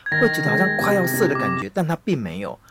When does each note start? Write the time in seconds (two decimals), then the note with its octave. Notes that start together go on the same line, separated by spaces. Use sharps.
0.06 G#6
0.11 D#3 A#6
0.46 G#3
0.79 C3
1.14 C3
1.35 D6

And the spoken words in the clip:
会觉得好像快要射的感觉，但它并没有。